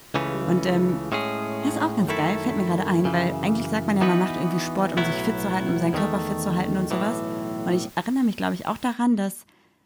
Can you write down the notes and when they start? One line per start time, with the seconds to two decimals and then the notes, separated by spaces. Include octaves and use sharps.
0.14 C#2 C#3 E3 A3 C#4
1.12 A2 G#3 C#4 G#4
2.07 F#2 D#3 A3 E4 A4
3.05 F#2 C#3 E3
4.01 E3 B3 D#4 F#4 B4
4.97 B1 A2 F#3 B3 E4
5.93 E2 D#3 A3
6.90 B1 A2 E3